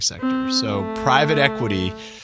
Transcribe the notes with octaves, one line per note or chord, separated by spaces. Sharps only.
C4
A3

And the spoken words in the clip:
sector. So, private equity,